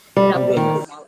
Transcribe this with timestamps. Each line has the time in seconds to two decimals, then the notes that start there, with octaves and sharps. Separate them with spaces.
0.16 G3
0.34 C3
0.57 D#3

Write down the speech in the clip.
да, придумал.